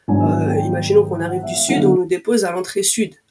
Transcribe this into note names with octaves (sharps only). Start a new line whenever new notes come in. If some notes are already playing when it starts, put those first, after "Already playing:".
G#2 D#3 F#3 B3 D4 G#5
G5
F#5
E5
F5
D3 F#3 B3 D#4 F#5
F5